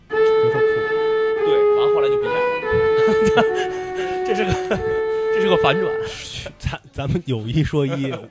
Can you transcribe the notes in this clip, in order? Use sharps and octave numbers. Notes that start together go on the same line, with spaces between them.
A4
A4
G#4
B4
A4
F#4
A4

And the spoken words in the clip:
觉得特酷。对，完后来就鼻炎了，这是个这是个反转。咱咱们有一说一，